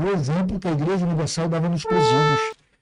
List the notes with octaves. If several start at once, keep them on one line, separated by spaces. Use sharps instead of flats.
A4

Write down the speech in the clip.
o exemplo que a Igreja Universal dava nos presídios.